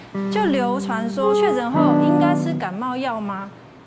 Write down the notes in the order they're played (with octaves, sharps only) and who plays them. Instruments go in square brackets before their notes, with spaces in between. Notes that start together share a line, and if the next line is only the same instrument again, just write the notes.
[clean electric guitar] G3
[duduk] G#4
[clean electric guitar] D#3 F#3 B3 [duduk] D4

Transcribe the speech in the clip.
就流传说确诊后应该吃感冒药吗？